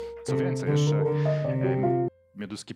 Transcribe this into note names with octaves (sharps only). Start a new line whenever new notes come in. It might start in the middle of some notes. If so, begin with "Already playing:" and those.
Already playing: A#4
C3 A4
D3 A4
A#4
A4
D3 A#4
D#5
C3 D5
G4
F4